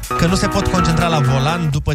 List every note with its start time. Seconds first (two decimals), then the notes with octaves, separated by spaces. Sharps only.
0.10 B2 D#6
0.28 B2
0.45 D#4
0.62 B2
0.78 A#3 E6
0.95 A#3
1.11 B2
1.28 A#3
1.46 A#3